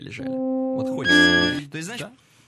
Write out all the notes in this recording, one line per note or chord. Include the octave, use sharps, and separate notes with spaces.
C4
F2 D4 G#6